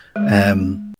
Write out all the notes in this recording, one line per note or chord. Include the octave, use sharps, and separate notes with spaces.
G#3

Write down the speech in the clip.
Um,